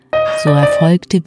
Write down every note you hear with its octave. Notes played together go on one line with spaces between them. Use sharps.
D#5
D5
D5